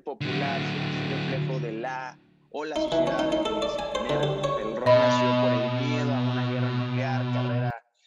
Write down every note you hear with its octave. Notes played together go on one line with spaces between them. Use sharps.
D3 F#3
D#4
E3
C#4
D#4
D#4
A4
D5
G#5
C5
D3
G4
C#5
B2 D#5 B5